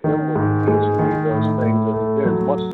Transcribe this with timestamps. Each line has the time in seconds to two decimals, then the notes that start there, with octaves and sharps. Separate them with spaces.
0.04 D#3
0.35 G#2
0.68 G#3
0.99 D#3
1.31 A2
1.62 A2
1.93 A3
2.25 F#3